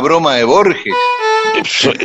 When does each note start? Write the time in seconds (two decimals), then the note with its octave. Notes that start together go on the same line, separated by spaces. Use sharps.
0.91 B4
1.21 A4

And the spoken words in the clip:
broma de Borges? Es